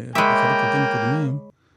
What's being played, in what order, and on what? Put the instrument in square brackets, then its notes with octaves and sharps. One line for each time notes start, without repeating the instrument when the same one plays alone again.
[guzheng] G#3 E5 [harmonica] A#3 [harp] C#5 B5 D6 [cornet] G5